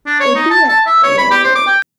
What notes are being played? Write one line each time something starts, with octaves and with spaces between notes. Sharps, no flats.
D4
C#5
D#4
A5
A5
E5
C#5
B5
G4
C5
D6
G5